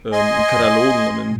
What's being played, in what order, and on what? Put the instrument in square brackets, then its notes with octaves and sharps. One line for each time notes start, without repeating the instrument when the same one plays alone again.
[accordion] D#5 G#5 C6